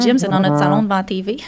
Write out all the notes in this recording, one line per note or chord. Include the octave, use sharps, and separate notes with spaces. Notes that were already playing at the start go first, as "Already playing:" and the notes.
F3
G3
D3
G3
D3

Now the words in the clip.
gym, c'est dans notre salon devant la TV.